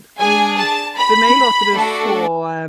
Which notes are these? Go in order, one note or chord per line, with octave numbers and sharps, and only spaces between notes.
D4 G#4 G#5
A5
B5
A3 D4 F#4 A4